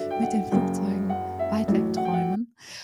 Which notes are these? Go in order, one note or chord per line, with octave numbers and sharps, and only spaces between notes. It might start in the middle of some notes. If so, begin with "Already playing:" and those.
Already playing: D3 F#3 D5 E5
G5
F#5
F#1 F#2 C#3 G5
F#5
E5
A1 A2 F#3
F#5
G5
F#5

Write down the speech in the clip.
mit den Flugzeugen weit weg träumen.